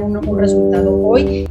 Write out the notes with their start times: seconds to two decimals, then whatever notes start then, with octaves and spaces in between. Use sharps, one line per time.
0.21 G2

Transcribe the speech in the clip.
un, un, resultado hoy